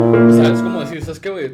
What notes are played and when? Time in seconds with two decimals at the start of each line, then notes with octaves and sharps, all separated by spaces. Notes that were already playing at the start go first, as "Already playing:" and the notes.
Already playing: A#2 E4
0.13 A#3